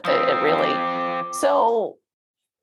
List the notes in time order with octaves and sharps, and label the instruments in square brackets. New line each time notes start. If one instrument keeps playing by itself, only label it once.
[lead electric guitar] F3 C4 [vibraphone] D#6 E6
[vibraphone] D6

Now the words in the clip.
it, it really, so